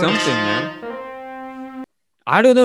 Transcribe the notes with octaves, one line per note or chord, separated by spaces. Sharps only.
F3 D#4
A#3
C4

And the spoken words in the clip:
something, man. I don't know.